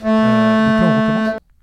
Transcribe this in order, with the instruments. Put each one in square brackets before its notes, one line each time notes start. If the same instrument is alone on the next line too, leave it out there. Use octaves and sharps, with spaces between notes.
[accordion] A3